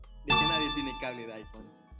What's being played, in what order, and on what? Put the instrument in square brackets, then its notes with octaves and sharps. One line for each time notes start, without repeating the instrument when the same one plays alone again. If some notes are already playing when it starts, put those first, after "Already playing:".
[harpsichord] A5 D6